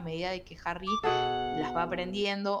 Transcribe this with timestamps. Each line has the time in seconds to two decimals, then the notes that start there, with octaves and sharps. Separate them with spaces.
0.87 D6
1.03 B2 G#4 A4 F#5